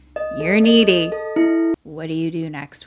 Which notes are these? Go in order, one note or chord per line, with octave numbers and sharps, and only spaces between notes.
D#5
A4
D#5
D#5
A4
E4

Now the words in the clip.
You're needy. What do you do next?